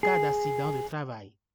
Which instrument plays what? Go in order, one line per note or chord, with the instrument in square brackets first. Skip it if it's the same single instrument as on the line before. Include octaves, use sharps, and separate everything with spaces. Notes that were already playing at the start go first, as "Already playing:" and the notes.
[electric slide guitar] G#4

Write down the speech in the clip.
cas d'accident de travail.